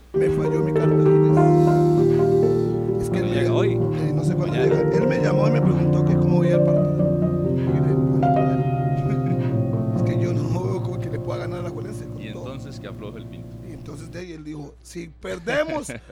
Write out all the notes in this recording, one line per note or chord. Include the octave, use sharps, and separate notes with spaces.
D#2 G4
D#2
A#4
D#2
A4
D#3 G4
A4
D#3 G4
D#2
F4
D#2
F4
D#2
A#2 G4
G3 F4
G4
A#2 A4
G3
G3
A#1
A#2
G3
D#2
D3
F3
D#2 F4
G4
A4
D#2 A#4
F3 A#4
C5
D3
C5
D3
F2
D3
F2
F2
C5
D3 D5
D5
F2 D#5
F2 D5
F2 D#5
C3
D2
C3
D2
F5
C3 D#5
C3
D2
C3
A#1
A2
A3
A#1